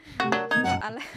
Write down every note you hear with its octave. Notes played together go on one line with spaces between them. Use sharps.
C3 A3 F#4
F#3 D4 A#4
D#4 G#6
F#2 F#5